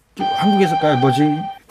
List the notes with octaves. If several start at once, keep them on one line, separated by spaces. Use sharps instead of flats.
G5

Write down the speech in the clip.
한국에서 가 뭐지